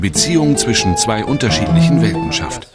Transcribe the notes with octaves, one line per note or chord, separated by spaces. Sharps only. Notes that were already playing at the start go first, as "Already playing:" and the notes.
A3
G4
G#5
D5
D#2
E3
A5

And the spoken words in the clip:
Beziehung zwischen zwei unterschiedlichen Welten schafft.